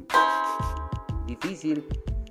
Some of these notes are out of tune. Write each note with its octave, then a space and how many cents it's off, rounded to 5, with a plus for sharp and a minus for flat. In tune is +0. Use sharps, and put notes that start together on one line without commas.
C#4 +0 E4 -40 C5 +0